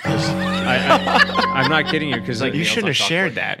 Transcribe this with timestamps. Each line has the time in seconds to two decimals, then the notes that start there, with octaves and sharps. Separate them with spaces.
0.04 F#1
1.34 C6